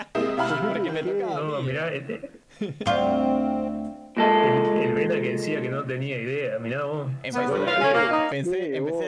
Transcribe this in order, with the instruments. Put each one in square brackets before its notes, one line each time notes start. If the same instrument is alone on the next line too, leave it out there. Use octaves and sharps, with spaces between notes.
[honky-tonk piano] G#3 A#3 C4 E4 G4 D#5
C3 E4 E5 F5 B5 F6
D#3
[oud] D2 F4 [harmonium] C4
[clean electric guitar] A#2 G#3 A4
[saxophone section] B3
G2
F4
C#4
A#3
D#4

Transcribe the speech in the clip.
¿Por qué Porque te me dejé? tocaba. No, mirá, este- el, el Vela que decía que no tenía idea, mirá vos, sacó la Empecé, galera. pensé, Sí, empecé vos.